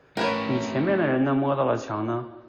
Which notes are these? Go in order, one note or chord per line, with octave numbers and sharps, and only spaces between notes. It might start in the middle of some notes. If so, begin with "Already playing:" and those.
A3 C#4 A#4 B4 C#5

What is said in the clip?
你前面的人呢摸到了墙呢，